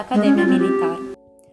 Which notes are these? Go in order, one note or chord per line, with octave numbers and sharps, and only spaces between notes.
G#3
C#4
F4
C4
G4